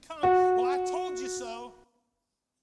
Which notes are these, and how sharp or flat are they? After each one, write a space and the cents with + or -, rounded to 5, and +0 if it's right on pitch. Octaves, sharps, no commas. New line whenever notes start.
F#4 -15